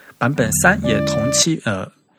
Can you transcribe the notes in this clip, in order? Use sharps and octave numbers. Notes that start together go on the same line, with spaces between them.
E2 D3 F#3 B3
D3 G#3 C#4 E4 D5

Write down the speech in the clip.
版本三也同期呃